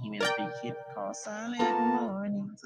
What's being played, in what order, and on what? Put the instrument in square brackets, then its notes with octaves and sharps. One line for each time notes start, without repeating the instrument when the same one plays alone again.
[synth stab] A#4 D5 G5
[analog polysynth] A#3 A4 A#5 [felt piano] B3 F4 [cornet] A5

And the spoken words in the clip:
he made a big hit called "Silent Mornings."